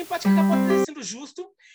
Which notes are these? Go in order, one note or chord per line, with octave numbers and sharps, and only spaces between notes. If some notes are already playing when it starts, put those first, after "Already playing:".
G3
C4
G4